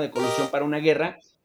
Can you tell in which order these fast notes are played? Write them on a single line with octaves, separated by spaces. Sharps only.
A#4 G4 D#5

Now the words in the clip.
de colusión para una guerra.